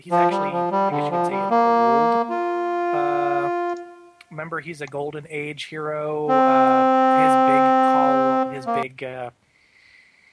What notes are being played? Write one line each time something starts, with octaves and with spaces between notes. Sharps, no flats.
F3
G3
F3
G3
D3
F3
G3
A#3
F4
C4
A#3